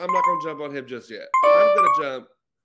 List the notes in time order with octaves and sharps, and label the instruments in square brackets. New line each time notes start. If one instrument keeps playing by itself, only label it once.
[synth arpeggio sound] C6
B5
C6
C6
[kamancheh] D5 [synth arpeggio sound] C#6
[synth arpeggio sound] D6
C#6